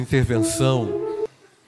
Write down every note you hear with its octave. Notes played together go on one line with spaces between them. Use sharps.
E4
F4
G#4
A4